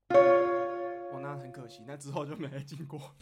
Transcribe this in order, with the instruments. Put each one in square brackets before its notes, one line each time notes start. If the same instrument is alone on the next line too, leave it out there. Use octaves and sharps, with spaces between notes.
[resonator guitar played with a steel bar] F4 C#5